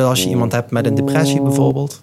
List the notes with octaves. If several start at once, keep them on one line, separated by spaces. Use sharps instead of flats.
F#2
C#3